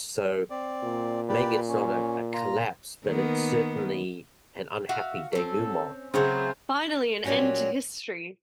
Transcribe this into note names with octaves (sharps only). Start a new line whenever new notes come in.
C4 D5
A#2
G4 B4 D5
C#4
F4 A#5
D#3 A#3 B3
F#4 E5 F5
C4 C#4 A4
C#3 F#3 A3 C4 C5
A#2 F#3 G3 C#4 F#4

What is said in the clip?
So maybe it's not a, a collapse, but it's certainly an unhappy denouement. Finally, an end to history.